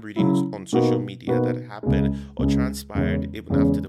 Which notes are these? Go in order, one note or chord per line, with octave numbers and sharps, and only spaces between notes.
C#3 F#3 C#4 E4
B2 A#3 D#4 F#4 B4
B2 A#3 D#4 F#4 B4
C#2 C#3 G#3
C#2 C#3 G#3
E2 C#3 G#3 C#4
E2 C#3 G#3 C#4